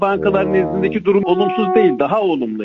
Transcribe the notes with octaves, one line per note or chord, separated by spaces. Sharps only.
D#2
F#4